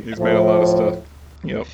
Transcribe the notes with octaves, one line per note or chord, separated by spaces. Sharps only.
A2 F3